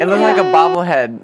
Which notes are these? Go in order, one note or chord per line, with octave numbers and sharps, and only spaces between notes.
F#4